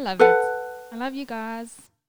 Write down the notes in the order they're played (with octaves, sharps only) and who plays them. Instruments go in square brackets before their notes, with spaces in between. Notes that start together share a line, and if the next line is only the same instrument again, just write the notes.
[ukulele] A4 B4 F#5